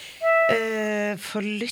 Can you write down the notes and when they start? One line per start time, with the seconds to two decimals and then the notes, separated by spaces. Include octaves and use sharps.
0.22 E5